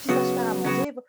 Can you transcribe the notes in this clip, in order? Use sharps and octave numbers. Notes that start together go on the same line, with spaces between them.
C#3 F#3 B3 F#4
C#3 F#3 B3 F#4